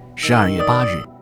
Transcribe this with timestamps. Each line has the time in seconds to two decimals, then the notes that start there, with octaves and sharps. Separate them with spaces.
0.23 D#3 E6
0.60 D5 D#6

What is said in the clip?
十二月八日，